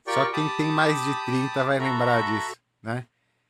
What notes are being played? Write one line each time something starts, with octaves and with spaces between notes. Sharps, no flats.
F4 G4 A#4 D5 G5 C#6
G4 A5 B5 D6 D#6
F#4 A4 E5 A#5 B5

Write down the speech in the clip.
Só quem tem mais de 30 vai lembrar disso, né?